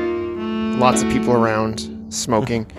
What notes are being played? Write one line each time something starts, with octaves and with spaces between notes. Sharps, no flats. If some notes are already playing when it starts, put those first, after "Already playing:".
Already playing: A#3 D#4 F4
A3
E4 F#4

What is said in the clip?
lots of people around smoking.